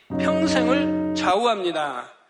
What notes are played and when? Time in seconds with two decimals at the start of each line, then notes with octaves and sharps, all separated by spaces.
0.10 F#2 C#3 F#3 D#4
0.47 D#4